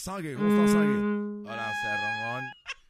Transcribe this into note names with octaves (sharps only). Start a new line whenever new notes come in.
G#3
G#5